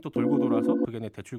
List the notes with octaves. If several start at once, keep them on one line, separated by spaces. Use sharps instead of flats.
A#3 C#4 D4 F4 B4